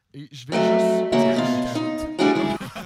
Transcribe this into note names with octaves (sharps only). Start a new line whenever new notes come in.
F2 F#3 A3 E5
C#3 A#3 F#4 E5
B2 F4
D#4
G3 A3 D4 E4 F#4 G#4
G#3 E4